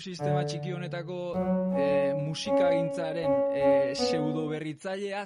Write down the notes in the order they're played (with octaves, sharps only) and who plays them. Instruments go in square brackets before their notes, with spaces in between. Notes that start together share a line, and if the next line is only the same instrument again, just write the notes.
[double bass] D3
F#3
C#4
C#4
C#4
C#4
B3